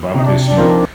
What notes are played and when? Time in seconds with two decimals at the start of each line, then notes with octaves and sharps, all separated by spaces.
0.13 C3 D#4
0.24 D4
0.44 D4
0.57 F3 C4 D#4 A#4